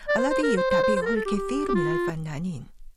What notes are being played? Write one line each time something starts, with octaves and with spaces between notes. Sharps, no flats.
D5
C5
C5
A#4
C5
C5
C5
C5
A4
A#4
A4
G4
G4
G4
F4